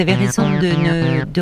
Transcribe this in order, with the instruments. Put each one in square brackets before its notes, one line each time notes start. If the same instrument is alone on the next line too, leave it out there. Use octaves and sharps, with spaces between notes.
[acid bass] B2
D3
D3
C3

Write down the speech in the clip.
avez raison Mm. de ne de